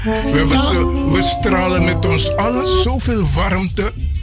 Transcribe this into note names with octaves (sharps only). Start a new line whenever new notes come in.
A3
C#4
C4
F4
C#4
F5
C4
E3
G4
D5
F#4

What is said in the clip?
We, hebben zo, we stralen met ons allen zoveel warmte